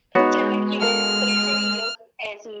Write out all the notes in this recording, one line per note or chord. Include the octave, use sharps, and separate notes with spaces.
G#3 B3 D#4 F#4 C#5
A4 A#4 F5 F6